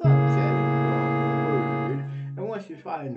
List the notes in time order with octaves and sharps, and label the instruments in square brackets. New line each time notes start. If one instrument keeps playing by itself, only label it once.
[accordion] A2 A#3 G#4 [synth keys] C#3